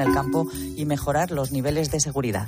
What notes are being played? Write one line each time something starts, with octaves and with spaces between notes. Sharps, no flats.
C#4 F#4